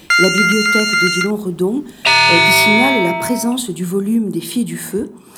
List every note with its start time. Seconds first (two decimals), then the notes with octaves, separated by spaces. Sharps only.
0.10 F6 C7
2.06 E5 A#5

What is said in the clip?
La bibliothèque d'Odilon Redon, euh, qui signale la présence du volume des Filles du Feu